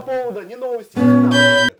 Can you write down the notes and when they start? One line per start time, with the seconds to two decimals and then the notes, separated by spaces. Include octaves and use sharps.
0.96 A#2 B3 C#4
1.32 C#5 B5 G6